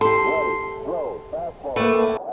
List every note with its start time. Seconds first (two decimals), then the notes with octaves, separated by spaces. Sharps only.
0.01 G4 A4 C6
1.76 A3 A#3 B4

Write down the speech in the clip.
Ready, throws, fastball.